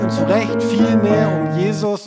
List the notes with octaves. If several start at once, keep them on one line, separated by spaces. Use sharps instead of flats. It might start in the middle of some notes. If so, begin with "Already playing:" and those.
Already playing: A2 A#3 C#4
C#4
A#3
A2
D#3 D#5
D#3